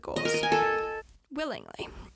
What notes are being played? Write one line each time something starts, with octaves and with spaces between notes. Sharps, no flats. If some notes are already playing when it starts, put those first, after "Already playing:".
D#5
A#4
D#5
G#5
A4